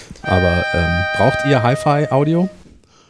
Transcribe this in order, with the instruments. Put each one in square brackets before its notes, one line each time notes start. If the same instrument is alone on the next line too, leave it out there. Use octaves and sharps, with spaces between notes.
[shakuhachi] D#5 [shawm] G5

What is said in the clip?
Aber ähm, braucht ihr Hi-Fi-Audio?